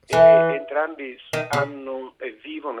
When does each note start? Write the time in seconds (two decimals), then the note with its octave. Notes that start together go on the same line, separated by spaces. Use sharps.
0.13 E3
1.33 D#3
1.53 C#3